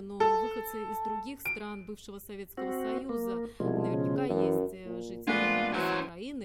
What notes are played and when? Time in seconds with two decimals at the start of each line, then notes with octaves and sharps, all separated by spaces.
0.20 A4
1.45 D7
2.58 C4 F#4
3.09 A#3
3.60 C2 B2 F3 G#3
3.93 C#3
4.29 F#2 E3
4.85 A#2
5.27 A#2 G#3 A3 B3 D4 F4
5.73 E3 F#3 C#4 C5